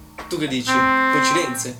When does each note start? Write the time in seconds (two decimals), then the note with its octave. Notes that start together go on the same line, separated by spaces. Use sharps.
0.68 C4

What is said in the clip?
tu che dici? Coincidenze?